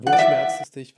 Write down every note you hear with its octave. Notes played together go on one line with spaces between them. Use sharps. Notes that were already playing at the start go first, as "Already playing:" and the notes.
F#5
D5
E5